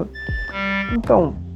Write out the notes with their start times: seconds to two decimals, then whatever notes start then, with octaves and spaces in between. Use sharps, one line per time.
0.14 A6
0.51 G3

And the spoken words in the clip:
Né? Então,